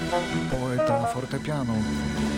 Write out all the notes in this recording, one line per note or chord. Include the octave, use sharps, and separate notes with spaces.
F3
D#4
C#4
A#3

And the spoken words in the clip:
poeta fortepianu,